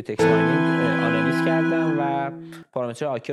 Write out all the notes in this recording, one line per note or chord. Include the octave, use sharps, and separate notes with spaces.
E3 C4 E4 A4 B4 G#5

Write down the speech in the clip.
text mining آنالیز کردم و پارامترهاشو